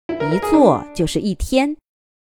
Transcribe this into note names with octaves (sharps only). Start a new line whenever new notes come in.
E4
A#4
A#4
G#4
D4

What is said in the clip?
一坐就是一天。